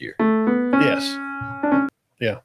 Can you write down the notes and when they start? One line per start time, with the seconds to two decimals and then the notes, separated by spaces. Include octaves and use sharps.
0.19 A3
0.47 B3
0.73 C#4
1.63 D4
1.72 C#4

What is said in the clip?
year. yes. Yeah.